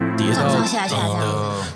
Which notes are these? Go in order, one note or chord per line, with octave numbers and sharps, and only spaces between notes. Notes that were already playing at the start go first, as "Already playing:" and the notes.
Already playing: A2 F3 A3 C4 E4
A5